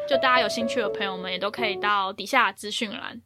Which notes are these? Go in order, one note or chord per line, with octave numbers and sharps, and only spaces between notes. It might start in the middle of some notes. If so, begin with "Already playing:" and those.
Already playing: D5
E5
E5
C#5
A4
F#4